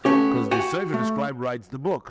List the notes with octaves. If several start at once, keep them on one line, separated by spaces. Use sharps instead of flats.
A3 B3 C#4 G4
F#4 G4 F#5 G#5
A3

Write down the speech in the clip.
because the Sefer, the scribe writes the book.